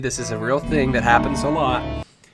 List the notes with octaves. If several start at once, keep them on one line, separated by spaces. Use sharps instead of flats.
E3
F1 C#2 G3 A#3
D2 A3 D#4 F#4
C#2 A2 C#3 A4 E5